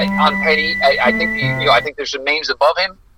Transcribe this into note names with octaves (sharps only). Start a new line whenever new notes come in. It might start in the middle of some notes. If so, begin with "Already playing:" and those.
Already playing: G3
B6
B6
A3
C3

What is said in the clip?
uh, on Petty. I, I think, he- you know, I think there's some names above him,